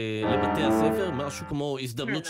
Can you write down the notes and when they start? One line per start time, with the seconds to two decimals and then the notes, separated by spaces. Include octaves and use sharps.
0.22 F2 G#2 D3 G3
0.60 A2